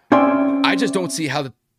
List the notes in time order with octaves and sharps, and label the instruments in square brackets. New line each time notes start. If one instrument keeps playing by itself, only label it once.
[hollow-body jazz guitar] C4 C#4 D5 E5 G5 C6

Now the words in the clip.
I just don't see how the,